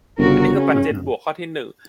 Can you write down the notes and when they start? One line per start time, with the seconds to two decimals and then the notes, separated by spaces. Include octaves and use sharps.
0.18 G1 C#3 F#4 A#4
0.56 C#3 C#4